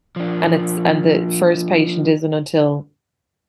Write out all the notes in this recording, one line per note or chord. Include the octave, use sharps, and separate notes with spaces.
F3 D4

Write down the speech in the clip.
and it's and the first patient isn't until